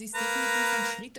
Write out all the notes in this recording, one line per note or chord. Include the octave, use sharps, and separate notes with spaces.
A#3 B4 A#5